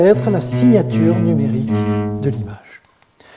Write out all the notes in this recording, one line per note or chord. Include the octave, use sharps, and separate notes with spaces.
B2
B2
A2
G#2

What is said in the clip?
être la signature numérique de l'image.